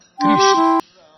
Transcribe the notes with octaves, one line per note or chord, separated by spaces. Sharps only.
D4 G5 C6
G4
E4